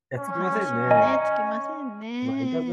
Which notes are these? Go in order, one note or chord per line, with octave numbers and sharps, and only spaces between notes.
C#4
D#5 G#5 A#5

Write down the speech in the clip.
いや、つおきませんね、ね。つきませんまあ、いたずね。